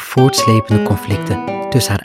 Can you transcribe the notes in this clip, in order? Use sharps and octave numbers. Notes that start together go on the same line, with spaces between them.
G4
C#5
G#3
B3
E3
B3
G3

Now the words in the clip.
voortslepende conflicten tussen haar